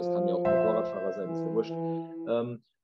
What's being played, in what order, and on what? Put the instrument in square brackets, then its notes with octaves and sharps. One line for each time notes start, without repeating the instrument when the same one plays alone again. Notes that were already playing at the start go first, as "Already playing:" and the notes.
Already playing: [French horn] F3
[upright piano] C5 E5
[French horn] E3
E3